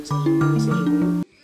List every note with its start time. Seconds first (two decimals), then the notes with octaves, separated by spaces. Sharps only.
0.11 D3 B5 D6
0.26 E4
0.41 D3 D6 F6
0.56 A3
0.71 F3 D6 F6
0.86 D4
1.02 F3